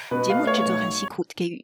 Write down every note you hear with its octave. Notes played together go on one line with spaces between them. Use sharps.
B2 B4
F5
A3
C#5
B1